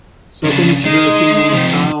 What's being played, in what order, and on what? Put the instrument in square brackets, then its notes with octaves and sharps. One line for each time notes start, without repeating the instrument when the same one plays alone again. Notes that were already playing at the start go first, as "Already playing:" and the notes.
[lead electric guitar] C#3 D4
[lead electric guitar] G#3 [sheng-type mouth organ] D#4
[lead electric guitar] C3 F3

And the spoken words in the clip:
só quando tiver que montar